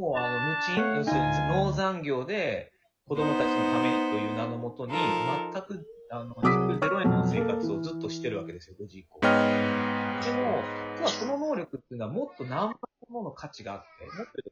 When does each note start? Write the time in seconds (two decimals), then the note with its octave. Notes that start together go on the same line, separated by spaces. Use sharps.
0.15 D4 A5
0.77 A3 C#5 F5 F#5
1.07 D2 D#4 F4 G#5
3.17 B3 D#4 C5
4.89 F3 D#4 F4 A4 A#4
6.42 C2 F#3 G#4 D6 D#6 B6
6.82 C#5 C#6 F6
7.04 F2 B2 F#3
7.37 A#3 A4
7.63 E3
9.22 G#2 B3 C#5 D#5 G5 F6